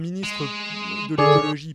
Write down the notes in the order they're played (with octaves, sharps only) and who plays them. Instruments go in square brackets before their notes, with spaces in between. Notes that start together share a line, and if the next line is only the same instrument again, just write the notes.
[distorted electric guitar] G#3
[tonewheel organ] D3 A4 [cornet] G#4 [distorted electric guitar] C#5 [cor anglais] D5